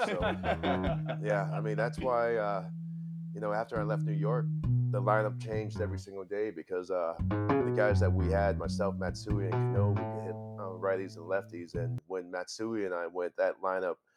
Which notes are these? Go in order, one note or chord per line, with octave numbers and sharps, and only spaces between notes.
F#2
E2
F#2
D#3
E3
D#3
B2
A2
F#2
F#2
G#2
C#3
B2
F#2
E2
F#2
A2
A2
B2
G#2
A2
B2